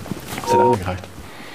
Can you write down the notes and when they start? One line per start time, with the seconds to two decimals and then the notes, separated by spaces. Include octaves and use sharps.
0.45 F#4 B4 A#5